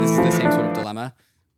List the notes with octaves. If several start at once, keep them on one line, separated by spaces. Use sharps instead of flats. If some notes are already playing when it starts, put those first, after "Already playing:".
Already playing: E3 A3
F3
D4